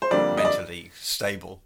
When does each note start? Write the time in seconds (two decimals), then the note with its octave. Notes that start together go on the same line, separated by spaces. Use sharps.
0.02 C5
0.11 F2 D3 G3 A#3 D5
0.37 D#5
0.45 D5